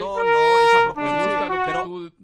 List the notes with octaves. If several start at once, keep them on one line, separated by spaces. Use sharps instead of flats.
A#4
D4
F#4